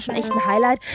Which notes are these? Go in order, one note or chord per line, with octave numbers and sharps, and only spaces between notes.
A#3
D4
A3
C5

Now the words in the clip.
schon echt ein Highlight.